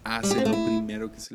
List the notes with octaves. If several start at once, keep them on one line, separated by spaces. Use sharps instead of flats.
G3
G4
C4
A3
E4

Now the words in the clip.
hacen lo primero que se